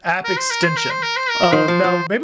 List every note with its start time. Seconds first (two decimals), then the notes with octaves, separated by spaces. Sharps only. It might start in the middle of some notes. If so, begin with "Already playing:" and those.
0.24 A#4
0.37 C5
0.50 A#4
0.64 C5
0.77 A#4
0.90 C5
1.03 A#4
1.16 C5
1.30 A#4
1.52 D#3 C5
1.68 F3
1.84 F3